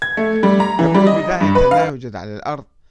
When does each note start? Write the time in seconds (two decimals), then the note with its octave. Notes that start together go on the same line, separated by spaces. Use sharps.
0.02 G#6
0.17 A3
0.43 G3
0.60 A#5
0.79 E3
0.94 G3
1.07 D#5
1.41 G2
1.55 B4
1.71 F5